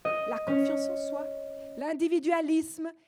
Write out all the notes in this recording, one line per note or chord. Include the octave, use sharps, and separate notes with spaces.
D#5
C#4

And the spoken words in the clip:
la confiance en soi, l'individualisme